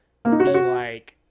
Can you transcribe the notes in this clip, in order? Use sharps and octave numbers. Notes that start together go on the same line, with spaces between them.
A#3
D#4
F#4
C#5
F#4